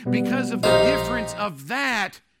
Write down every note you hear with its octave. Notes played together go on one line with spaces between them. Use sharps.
B2 G3 B3
A#1 D#4 F4 G4 C5 D#5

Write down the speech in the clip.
because of the difference of that,